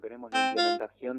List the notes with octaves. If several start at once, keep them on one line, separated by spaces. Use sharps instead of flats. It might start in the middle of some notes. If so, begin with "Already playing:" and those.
C4
F4